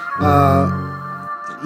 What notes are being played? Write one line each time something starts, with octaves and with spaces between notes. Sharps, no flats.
F#2 C#3